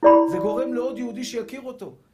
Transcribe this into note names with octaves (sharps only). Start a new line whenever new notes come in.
E4 D5 B5